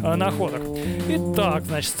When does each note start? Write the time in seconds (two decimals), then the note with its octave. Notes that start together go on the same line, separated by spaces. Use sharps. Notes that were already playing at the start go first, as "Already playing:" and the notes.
Already playing: G#2
0.12 D3
0.85 F#2 F3